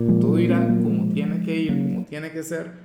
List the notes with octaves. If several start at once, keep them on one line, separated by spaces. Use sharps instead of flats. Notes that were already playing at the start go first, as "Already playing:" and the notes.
Already playing: A#2
F3 G#3
F#3 A#3
A#3
G#3 C4
F#3 A#3
A#3
F3 G#3
C#3 F#3 A#3